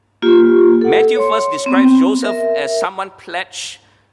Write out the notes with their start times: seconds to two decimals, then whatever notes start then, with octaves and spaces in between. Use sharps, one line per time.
0.22 A#3 F4 G4
0.81 A4 F#5
1.16 C#5 C6
1.66 B3 C4
2.22 A#4 E5